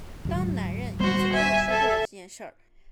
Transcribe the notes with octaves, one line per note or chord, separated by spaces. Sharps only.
D2 G#2 F#3
D#1 G3 B3 F#4 C5
E5 G#5
A4 E5